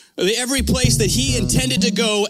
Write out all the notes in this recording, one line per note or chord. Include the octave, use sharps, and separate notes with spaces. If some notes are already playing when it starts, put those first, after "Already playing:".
C#2
D1 B2 D3 A#3
F1 B2
G1 D#3
C3
F#3 G#3